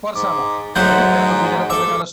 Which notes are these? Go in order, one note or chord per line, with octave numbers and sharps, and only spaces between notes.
G#2 D6
G#2 F#3 A3 C5 F#5 F#6 G6
A4 E5 D6